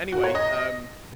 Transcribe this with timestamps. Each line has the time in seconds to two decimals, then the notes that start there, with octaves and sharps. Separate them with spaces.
0.12 F#4
0.24 C#5
0.35 D#5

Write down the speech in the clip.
Anyway, um,